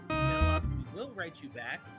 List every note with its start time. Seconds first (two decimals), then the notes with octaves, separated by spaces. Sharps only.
0.10 C2 C#3 D#4
0.40 E2
0.63 C2 G2